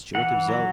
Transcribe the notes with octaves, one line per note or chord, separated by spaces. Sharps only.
E3 F#5
E3
F#3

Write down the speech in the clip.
чего ты взял,